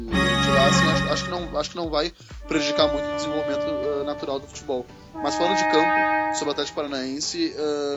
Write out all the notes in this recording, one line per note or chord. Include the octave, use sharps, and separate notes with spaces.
C#2 F#3 C#4 D#6 A#6
D4 D5
D#4 G#5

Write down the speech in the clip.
de lá, assim, acho, acho, que não, acho que não vai prejudicar muito o desenvolvimento natural do futebol. Mas falando de campo, sobre o Atlético Paranaense,